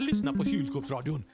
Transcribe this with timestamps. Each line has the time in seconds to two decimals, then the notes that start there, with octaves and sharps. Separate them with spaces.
0.12 G#3
0.23 C#4
0.35 G3
0.46 C#4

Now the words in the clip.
lyssna på kylskåpsradion.